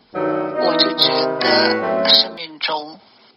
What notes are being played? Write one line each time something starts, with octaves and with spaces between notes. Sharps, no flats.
G2 D#3 F#3 A3 D#4
E3 B3 D#4
C3 D#3 G3
A2 G3 B3 F#4 B4
F#2 F#3 A3 C4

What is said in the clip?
我就觉得生命中